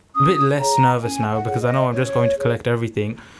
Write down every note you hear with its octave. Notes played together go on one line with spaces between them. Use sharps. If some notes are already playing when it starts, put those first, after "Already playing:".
C#4 D#6
G#4 C#5 A#5
C#4 G#5
F#5
G#4 C#5
D#5
C#4 C#5
G#4 C#5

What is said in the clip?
a bit less nervous now because I know I'm just going to collect everything.